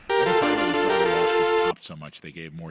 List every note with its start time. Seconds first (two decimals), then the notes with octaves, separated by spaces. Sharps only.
0.09 G4 A#4
0.26 F4 A4
0.42 D4 F4
0.58 D4 F4
0.73 F4 A4
0.89 G4 A#4
1.05 F4 A4